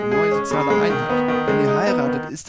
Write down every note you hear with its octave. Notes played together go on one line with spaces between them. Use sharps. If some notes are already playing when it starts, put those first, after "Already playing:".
Already playing: G#3
G#4
C#4
C#3
G#3
D#3
B3
D#3
G#3
D#4
B3
D#3